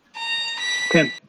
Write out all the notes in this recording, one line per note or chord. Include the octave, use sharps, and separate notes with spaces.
A#5
B6